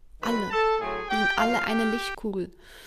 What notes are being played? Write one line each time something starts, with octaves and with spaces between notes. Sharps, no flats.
D#3 F#3 A3 C4 B4 B5
A4 A5
A2 F#3 A3 C4 G#4 G#5
G4 G5
A2 F#3 A#3 F4 F5
G4 G5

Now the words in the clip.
alle. Wir sind alle eine Lichtkugel.